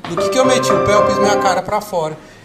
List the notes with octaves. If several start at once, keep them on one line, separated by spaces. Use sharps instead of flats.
G3 D5 D6
C3 C5 C6
C3 D5 D6
G3 C5 C6
G3 G4 G5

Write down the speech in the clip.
No que, que eu meti o pé, eu pus minha cara para fora.